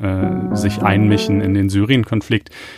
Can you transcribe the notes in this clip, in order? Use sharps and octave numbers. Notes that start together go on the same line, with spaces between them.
F#3
G#2
F#3
A3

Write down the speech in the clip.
äh, sich einmischen in den Syrien-Konflikt